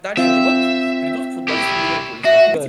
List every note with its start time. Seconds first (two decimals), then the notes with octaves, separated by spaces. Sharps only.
0.17 C4 F4 E5
1.48 E4 G4
2.25 F#4 E5